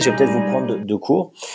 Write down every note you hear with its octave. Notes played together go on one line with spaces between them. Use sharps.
G3 G#3 D#4 G#4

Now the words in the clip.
Je vais peut-être vous prendre de, de cours.